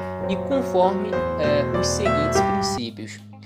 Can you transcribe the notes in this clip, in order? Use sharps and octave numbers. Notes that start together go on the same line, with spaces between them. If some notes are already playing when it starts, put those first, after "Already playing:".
Already playing: F#2
F#3 C4
F#2
F#3 C4
E2 C5
B2 A3 C4 C5
E2 D5
B2 A3 C4 E5
G2 G4